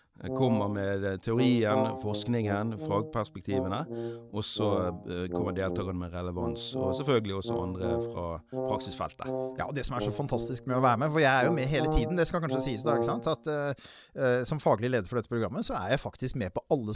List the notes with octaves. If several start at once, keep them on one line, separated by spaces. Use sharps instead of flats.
C3
A#2
C3
G#2
G#2
D#3
C3
A#2
G#2
F2
F2
A#2
C3
A#2
A#2
C3
C3
G#2
A#2
C3
A#2
D#3
C3
A#2